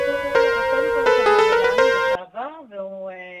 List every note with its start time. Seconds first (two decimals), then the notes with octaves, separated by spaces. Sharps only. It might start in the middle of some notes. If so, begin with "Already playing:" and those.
Already playing: B4 C#5
0.35 A#4 C5
1.06 A4 B4
1.26 G#4
1.39 A4
1.52 A#4
1.64 B4
1.78 A#4 C5